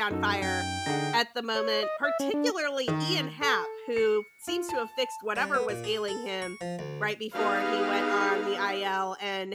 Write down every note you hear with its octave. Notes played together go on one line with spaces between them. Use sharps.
F#2 D#4 F#4 A4
F#2 G5
D3 D4 D#4 G#4 F#5 A#6
C#5
D#5
E5
C#4
D4
D#3
A4
C#7
F4
A5
G3
B3
A#2
G#4
A4
C#6
F3
D2
B3 D#4 G4 G#4 B4 F5